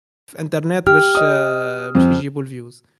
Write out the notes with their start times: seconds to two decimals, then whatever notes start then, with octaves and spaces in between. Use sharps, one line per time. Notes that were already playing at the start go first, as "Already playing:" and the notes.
0.87 G4 F6
1.15 D#5 D#6
1.95 F2